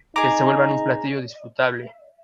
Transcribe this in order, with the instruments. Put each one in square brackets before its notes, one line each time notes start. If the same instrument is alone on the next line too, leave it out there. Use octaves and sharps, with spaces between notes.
[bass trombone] D#4 [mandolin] G#4 D6 [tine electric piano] A#5